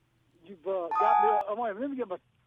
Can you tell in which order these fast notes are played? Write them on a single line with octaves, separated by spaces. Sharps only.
A5 D#6 F#5 G#5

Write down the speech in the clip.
you've uh, got me. Uh, wait, let me get my